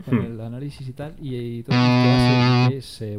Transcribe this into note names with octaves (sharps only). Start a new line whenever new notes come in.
B2